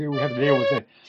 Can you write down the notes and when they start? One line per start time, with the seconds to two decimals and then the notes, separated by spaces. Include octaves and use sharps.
0.11 D5
0.40 C#5